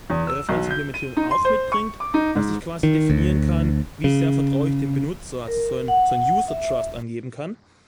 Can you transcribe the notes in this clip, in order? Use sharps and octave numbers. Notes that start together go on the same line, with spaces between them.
E2
E6
B1
G6
D#7
D#4
C6
C5
C#6
D6
D#4
G#2
D#3
D2
C#3
A#4
F#5
E5